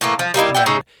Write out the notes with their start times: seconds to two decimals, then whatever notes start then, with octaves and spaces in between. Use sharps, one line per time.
0.01 A2 E3 A3 A#3
0.19 F3
0.34 G3 A#3 D#4 E4
0.55 E4 F#5 G5
0.66 C#3 D#4 G#4 E5